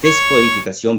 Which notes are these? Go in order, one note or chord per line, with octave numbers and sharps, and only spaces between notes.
C#5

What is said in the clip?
descodificación